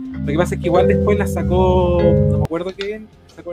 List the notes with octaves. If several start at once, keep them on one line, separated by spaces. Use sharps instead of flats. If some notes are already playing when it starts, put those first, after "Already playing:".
Already playing: C4
D#2 D3 G#3
C5
F2 D#3 G3 G4 B4
D2 C3 G3
G2 D3 G#3 G#4 C5